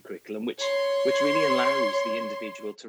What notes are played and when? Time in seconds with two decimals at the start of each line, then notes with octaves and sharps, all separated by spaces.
0.58 C#5 C6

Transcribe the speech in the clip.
curriculum, which which really allows the individual to